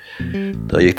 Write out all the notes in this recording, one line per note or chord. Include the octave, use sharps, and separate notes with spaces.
F2 B2
G3
A1
C#2 G2 D3 G3